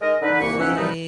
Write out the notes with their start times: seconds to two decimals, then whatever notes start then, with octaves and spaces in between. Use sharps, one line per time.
0.02 G#3 D#4 A#4 D#5
0.22 D3 D#4 B4
0.41 C2 A#2 A#3 C#6
0.60 C#2 F3 C#4 D#4 E5 F#5
0.77 F#2 C3 F3 G3 A3 D#4